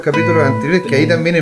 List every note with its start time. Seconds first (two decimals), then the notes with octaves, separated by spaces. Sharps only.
0.14 A2 B4
0.85 A#2